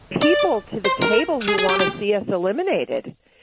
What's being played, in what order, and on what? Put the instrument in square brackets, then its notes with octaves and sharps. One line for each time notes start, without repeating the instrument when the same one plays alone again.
[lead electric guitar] D5
C5
A#4
G#4
G#4
G4
G4